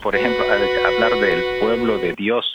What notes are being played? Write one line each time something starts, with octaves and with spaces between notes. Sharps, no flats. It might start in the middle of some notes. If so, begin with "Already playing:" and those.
F#4 B4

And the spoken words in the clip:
por ejemplo, a hablar del pueblo de Dios